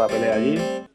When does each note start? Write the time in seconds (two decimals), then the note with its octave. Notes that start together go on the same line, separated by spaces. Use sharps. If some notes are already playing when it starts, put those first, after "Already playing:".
Already playing: C5
0.09 G3 C4
0.32 A2
0.56 G3 C4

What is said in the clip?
la pelea allí